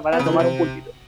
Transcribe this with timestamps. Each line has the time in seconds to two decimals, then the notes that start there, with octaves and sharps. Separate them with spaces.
0.13 B3
0.19 C#3
0.26 E3
0.33 F3
0.39 C3